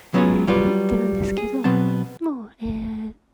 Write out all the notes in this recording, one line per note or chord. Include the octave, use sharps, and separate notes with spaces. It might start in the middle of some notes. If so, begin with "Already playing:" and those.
F#3 B3 C#4 E4 F4 G#4
F#3 G3 F4 B4
G#4
B2 F#3 B3 C4 A5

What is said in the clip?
え行ってるんですけど、もう、えー、